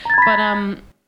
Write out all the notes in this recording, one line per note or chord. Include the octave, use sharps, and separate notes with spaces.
A#5 B5 G#6 A6 B6